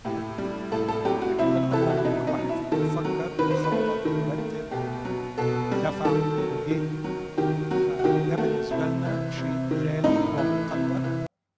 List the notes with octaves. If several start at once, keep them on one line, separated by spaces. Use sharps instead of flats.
A2 G4
G3
A2 A4
A4
F#3 G4
F#4
C3 E4
E3 A4
G4
F#4
E4
B2 D#4
D#4
F#3
E4
D#3 A4
F#3
D#3 B4
C5
B4
A3
D#3
A3
B2 G4
F#3
B2 A4
G3
D#3 A4
F#3
D#3
F#3
D#3 G4
F#3 F#4
F#4
D#3 G4
A3 F#4
C3 E4
E3
C3
D#3
A2 D#4
E3
C3 E4
E3